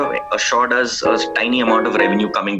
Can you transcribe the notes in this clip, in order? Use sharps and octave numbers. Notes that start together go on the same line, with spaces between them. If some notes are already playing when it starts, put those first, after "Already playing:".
D5 G#5 D6
E4 G#4 A#4 B4 C#5 G#5
E4 F#4 C5 C#5 F#5
E4 F4 A4 C5 A#5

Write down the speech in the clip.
of assured us a tiny amount of revenue coming